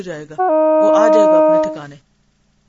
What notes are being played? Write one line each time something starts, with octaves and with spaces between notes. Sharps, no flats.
F#4
D#4